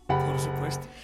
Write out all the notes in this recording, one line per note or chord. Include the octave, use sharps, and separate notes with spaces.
F#1 G4 F#5 B5